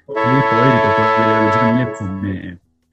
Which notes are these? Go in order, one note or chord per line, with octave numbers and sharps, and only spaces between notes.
E4 A4 C#5 E5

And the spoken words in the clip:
e poi riproporre a livello giovanile come,